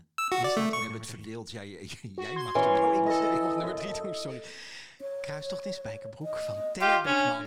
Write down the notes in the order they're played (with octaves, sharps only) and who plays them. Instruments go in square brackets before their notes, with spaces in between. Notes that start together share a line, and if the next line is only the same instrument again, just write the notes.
[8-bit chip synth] E6
F#4
D5
A3
C#6
[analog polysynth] F#4
C6 G#6
[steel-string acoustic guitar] E3 C#4
[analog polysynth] A4 D#5
[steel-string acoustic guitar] F#2
[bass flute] C#5
D#5
[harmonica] F4 G4 [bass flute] D#5
[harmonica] C#4 [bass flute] D4